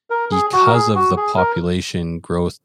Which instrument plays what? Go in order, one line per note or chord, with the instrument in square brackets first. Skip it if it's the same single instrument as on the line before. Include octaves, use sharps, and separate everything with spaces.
[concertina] A#4
G#4
F#4
A#4
G#4
F#4
G#4
A#4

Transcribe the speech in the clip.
because of the population growth.